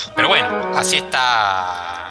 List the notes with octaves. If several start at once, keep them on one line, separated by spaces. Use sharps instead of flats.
D#4
A3
B3
G#3
F#3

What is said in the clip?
Pero bueno, así está